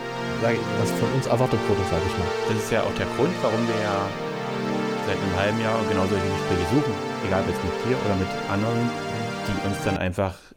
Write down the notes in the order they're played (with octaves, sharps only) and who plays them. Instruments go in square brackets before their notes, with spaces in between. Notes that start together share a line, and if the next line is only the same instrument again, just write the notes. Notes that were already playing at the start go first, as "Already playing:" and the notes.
Already playing: [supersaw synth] C3 F3 A#3 A#4
A#4
A4
A#2 A3 G4
A4
A#4
G4
A#2 F3 A#3 A4
D#5
D5
C3 D#3 G3 A#3
A4
G4
G2 D3 A3 A4
G4
C3 G3 A#3 A4
A4
F5
G2 D#3 G3 A#3
F5
G5
C3 D#3 A#3 G5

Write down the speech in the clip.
sag, was von uns erwartet wurde, sage ich mal. Das ist ja auch der Grund, warum wir ja seit einem halben Jahr genau solche Gespräche suchen. Egal ob jetzt mit dir oder mit anderen, mhm. die uns dann einfach